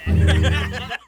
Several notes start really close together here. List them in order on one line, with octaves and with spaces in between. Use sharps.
E2 G3 D#3 G#2